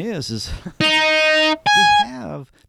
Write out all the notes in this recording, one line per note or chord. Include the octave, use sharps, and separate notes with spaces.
D#4
G#5